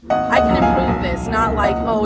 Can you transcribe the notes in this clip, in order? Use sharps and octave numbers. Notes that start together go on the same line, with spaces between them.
G#1 D#5 F#5
D#5 F#5
F#2 F3
F5 G#5
B1
B2 A#3
C#2 D#5 F#5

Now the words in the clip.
I can improve this. Not like, oh,